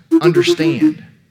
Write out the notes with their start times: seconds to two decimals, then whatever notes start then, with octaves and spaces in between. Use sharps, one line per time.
0.12 E4
0.24 F4
0.35 F4
0.47 F4
0.60 D#4
0.63 E4
0.81 D#4